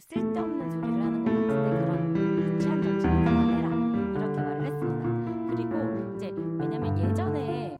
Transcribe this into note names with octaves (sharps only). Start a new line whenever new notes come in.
A3
E4
E3
A#3
E4
A3
C#3
E3
E3
G3
E3
G3
G3
E2
A#3
E3
A#3
G3
D3
D3
D3
A#2
A#2
E4
A#2
A2
G3
G3
E3
D3
G2
A3
D3
F4